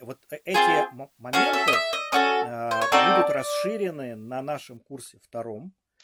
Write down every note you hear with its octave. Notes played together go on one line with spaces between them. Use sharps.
C4 F4 G#4
C#4 F#4 A4 F5
E5
D#5
E5
D#5
C#4 F#4 A4 D#5
C5
C#5
C4 D#4 F#4 A4 D5